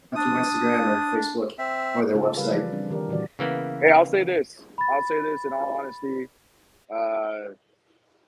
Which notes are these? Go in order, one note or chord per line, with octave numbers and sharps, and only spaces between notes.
D4 D#6
C4 E5
C#3 C#4 F4 G#4 A4
C#3 G3 G4 A#4 B4 F5
E3 F3 D5
G3 C4 D4
D#3 G4 A#4
A#2 D3 E3 G3 F#4 D5
C#3 E3 A#3 B3
B5 A6